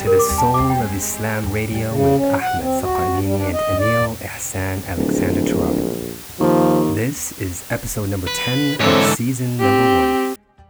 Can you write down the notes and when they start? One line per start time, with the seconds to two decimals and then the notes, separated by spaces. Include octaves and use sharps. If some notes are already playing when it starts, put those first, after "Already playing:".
0.07 A#4
0.19 D6
0.38 A5
0.54 D6
0.70 G5
1.89 C#3
2.16 C#4
2.42 F#5
2.59 C4
2.81 F#4
3.23 G3
3.36 D4
3.53 D#5
3.78 D5
4.97 D1 A#1
6.40 D#2 F3
8.27 B4
8.80 G#2 D3 E3 C4 A4 C#5
9.60 C4 G4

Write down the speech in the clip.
To the Soul of Islam Radio with Ahmed Saqaimini and Emil Ihsan Alexander Turabi. This is episode number 10 of season number 1.